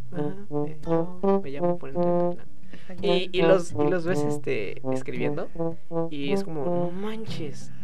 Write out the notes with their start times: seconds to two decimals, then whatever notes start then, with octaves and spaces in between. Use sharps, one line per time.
0.15 D3
0.52 D3
0.88 E3
1.24 G3
1.60 F3
1.96 F3
3.04 F3
3.40 E3
3.76 D3
4.12 D3
4.85 C3
5.20 D3
5.56 E3
5.92 E3
6.28 G3
6.64 F3